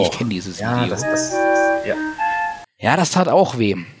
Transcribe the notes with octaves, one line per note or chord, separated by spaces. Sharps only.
C3 D#4 D#5 G#5
E4 F#4 D5 G5
D#4
F5 G#5 A5